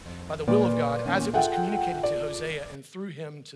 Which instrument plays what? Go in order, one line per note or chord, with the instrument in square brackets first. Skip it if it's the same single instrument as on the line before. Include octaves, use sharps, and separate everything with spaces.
[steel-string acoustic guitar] F2
[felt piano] A#2 [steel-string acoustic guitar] B4 D5
[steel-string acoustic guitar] D#3 B3 C#4
[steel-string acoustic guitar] F4 G#4 A4 [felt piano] E5 F#5 G5
[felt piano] D5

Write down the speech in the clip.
by the will of God as it was communicated to Hosea and through him to